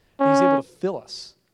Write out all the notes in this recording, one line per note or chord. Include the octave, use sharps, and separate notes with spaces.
C#4